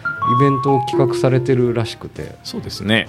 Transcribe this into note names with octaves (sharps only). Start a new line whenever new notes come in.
F6
C#6
G#5
F4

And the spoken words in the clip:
イベントを企画されてるらしくて、そうですね。